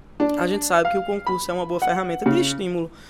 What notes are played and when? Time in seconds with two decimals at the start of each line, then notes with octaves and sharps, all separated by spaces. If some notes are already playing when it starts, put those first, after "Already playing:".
0.20 D4
0.85 F5
1.27 B5
1.82 F#5
2.26 C#3